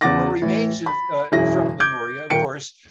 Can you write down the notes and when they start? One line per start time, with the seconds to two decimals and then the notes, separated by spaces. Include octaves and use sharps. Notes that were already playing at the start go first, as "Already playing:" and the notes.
0.01 E2 C#3 F#5 D6 A6 A#6
0.42 A2 E3
0.86 B5
1.32 E1 F#2 E4 G#4 A#6
1.80 D6 G6 G#6 D7
2.30 D#1 A#4 G5 C#7 D7